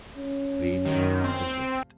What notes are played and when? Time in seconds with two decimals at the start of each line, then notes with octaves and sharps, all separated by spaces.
0.17 C#4
0.85 F#2 D#3
1.24 C4